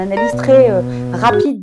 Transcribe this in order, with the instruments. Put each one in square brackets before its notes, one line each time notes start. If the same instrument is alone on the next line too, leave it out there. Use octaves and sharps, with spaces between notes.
[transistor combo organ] A#4 A#5 [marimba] D5
[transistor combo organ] B2
[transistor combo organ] G#2 [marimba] F#4 G#4